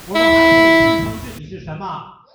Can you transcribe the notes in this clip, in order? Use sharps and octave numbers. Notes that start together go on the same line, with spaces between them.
E4